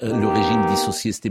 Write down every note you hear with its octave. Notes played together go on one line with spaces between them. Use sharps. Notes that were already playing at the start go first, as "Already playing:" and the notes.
A#3 B3 D#4 G4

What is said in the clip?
euh, le régime dissocié, c'était